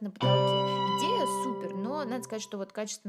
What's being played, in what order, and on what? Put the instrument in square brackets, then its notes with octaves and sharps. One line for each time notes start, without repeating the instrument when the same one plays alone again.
[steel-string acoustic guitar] C3 G3 D5 [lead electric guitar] B5